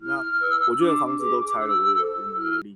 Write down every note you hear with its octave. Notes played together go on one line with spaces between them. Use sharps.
E4 F6
B4 E6
D4 D6
G#4 B4 D6
D6
D4 E6
A4 C5 E6
E4 F6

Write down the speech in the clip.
那我觉得房子都拆了，我也无能为力。